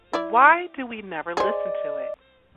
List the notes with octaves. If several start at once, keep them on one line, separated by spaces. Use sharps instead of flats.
E4 D5
G#4 C5 D5 D#5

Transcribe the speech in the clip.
why do we never listen to it?